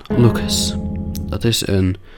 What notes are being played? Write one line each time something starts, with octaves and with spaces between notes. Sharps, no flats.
D#1 B1 F2 G#3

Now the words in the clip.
Lucas. Dat is een